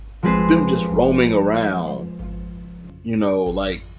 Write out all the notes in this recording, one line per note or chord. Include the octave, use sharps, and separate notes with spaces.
F3 G#3 C4 G#4 B4 C5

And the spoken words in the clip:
them just roaming around. You know, like